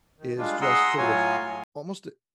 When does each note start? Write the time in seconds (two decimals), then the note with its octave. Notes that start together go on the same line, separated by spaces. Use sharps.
0.19 D#3
0.38 G3 G#3 D4 F4
0.61 G#4 F#5 A#5 C6 D#6 E6
0.98 A2 F#3 F4 C#5 G#5